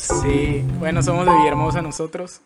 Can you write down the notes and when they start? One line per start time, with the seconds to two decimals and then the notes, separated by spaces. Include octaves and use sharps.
0.10 D3 F4 A4 C5 G5
0.22 C3
0.29 D3
0.45 D3
0.49 C3
0.69 F3
0.92 C3
0.98 D3
1.27 F3 C5 A5 C6
1.42 F3
1.52 C3
1.57 D3
1.67 C3
1.71 D3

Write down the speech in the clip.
Sí, bueno, somos de Villahermosa nosotros.